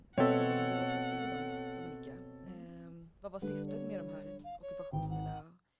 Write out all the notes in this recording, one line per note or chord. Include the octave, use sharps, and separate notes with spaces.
B2 C4 A4 C#5 E5 F#5
D3 G3 B4
C#5
F5
C#5
G#1 G5
F#5